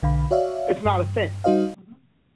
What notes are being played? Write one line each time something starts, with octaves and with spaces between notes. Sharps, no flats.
B1 D3 F5 B5
F#4 C#5 D5 E5 F5
G2
G3 D#4 F#4 C5 D#5 F5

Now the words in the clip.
It's not a thing. Mm-hmm.